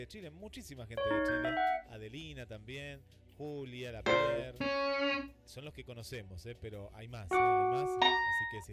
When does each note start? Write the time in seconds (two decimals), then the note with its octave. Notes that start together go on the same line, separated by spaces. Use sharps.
0.97 C#5
1.11 D#4
1.28 G6
1.45 E5
1.57 F#5
4.06 A#2 A#4 C5 E5
4.61 C#4
7.31 F#4 F#5 D6
8.02 A#5